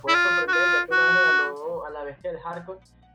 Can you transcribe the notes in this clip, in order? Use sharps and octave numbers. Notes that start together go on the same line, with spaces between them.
E4
F4
F#4
F4
F#4